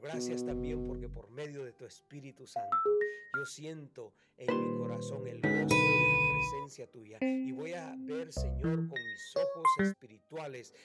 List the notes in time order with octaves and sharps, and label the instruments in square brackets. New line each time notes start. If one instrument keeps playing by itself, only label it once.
[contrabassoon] B2
[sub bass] F#1
[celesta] F5
E6
G#4
A#6
F6
[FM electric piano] A#2 D#3 G3 [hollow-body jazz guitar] B4 C5 C6
[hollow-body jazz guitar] D2 D3 D#4 [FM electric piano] G#2 B3 C#4 [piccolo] B6
[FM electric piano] B1 D#3 [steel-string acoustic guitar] B4 [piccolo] D#7
[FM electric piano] C4
C2
E3
A#6
C#5
C6
G3